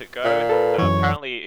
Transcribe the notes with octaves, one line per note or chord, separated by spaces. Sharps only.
A#2
A4 B4
F#2 E3 C#5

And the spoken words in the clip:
it go Uh, apparently,